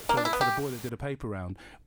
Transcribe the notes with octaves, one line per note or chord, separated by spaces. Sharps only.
A#3
D4
E4
B3
G4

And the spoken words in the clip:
for for the, for the boy that did a paper round.